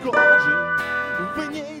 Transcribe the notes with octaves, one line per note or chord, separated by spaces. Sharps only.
B4 D5